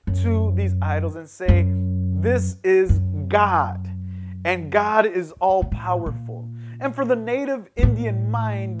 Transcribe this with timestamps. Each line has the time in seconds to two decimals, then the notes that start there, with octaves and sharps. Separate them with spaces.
0.07 F#2
1.48 F#2
2.89 F#2
5.62 A#2
5.72 A2
6.06 A#2
7.79 F#2
7.83 A2